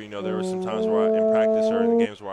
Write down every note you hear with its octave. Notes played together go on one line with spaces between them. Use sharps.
F#3
A3
A#3